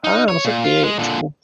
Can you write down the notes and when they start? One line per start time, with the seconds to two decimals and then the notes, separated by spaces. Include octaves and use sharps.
0.04 D#4
0.28 C#5
0.45 A#2
0.64 F4
0.84 G#3
0.99 A#2 D3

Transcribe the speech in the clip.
Ah, não sei o quê. Tipo,